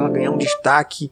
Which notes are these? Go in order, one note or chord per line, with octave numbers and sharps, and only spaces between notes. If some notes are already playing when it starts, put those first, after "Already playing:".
Already playing: C3 F3 A3 D4
C5
D5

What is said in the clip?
ela ganhar um destaque.